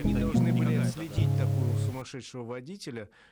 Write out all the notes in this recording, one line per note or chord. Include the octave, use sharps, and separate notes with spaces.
F#1 B2 G#3 C#4
B2 F3 G3 A#3
G#2 C#3